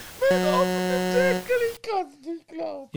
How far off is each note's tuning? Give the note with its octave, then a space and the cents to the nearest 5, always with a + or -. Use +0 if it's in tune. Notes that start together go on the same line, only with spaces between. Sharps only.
F#3 -20